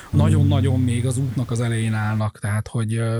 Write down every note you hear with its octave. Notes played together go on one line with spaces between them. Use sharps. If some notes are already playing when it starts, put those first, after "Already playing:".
G2 C#3 A3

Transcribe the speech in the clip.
Nagyon-nagyon még az útnak az elején állnak, tehát, hogy